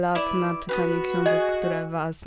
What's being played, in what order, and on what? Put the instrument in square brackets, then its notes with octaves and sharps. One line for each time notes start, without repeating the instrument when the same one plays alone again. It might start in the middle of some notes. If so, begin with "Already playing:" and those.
[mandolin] B3 E4 D5
[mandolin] B3 C#4 B4 [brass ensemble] F#4
[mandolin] G#4 [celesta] D#5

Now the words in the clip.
lat na czytanie książek, które was